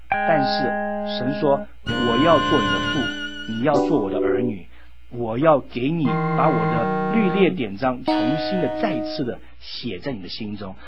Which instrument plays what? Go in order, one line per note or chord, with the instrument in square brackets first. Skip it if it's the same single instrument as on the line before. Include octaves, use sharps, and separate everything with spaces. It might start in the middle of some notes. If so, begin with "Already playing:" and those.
[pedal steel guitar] G#3 G5
[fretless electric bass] D1 A#2 A#3 [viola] G#3 D4 [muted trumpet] C5 [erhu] F#6
[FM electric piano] D4 F#4 G4 B4
[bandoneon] D#3 [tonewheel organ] E3 C6
[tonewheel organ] F#3
[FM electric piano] D#4 [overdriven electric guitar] D#5 F#5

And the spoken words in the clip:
但是，神说：“我要做你的父，你要做我的儿女。”我要给你把我的律列典章重新的再次的写在你的心中。